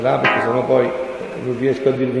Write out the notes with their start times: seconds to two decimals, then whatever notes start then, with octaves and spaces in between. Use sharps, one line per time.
0.24 G#3 C4 E4 G4 D#5 F#5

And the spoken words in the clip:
là perché sennò poi non riesco a dirvi